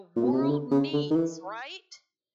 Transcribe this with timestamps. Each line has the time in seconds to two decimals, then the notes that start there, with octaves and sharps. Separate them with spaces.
0.16 A#2
0.24 B2
0.33 C3
0.41 C#3
0.49 D3
0.71 C#3
0.93 D3
1.10 D#3
1.15 E3